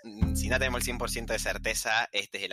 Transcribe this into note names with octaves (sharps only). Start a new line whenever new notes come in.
D#1 C4